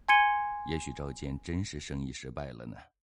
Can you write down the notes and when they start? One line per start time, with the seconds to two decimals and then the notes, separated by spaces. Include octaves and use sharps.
0.08 G#5 C6 G#6 C#7 D#7 G7